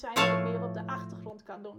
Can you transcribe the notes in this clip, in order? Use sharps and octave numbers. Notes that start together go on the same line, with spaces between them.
A2 F3 A3 C#5 F5 A5